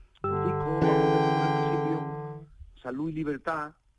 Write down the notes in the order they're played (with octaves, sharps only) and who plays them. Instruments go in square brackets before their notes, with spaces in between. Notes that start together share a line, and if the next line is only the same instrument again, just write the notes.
[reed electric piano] G2 G4 E6 [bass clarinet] D3
[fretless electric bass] E3 [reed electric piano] C#4 G#4 A4 [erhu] G5